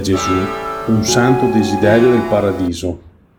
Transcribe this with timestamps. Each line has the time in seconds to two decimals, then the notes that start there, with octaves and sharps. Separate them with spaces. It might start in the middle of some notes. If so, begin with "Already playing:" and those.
0.13 A2 E3 G3 C#4 E6
0.96 D#4
1.08 C4 F#4 G4 G#5
1.82 E3 F#3 F4